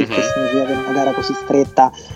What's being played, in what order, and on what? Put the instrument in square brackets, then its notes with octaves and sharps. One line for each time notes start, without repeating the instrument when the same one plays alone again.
[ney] C#5 [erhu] D#5
[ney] G4 [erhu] G5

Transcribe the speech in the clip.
il che mhm. significa che in una gara così stretta,